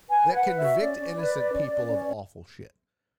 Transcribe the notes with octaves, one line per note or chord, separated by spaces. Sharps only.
B4 G#5
B4
F#5
B4
E5
F#4
C#4 D5
C#4
B4
B4
C#4
B4
C#4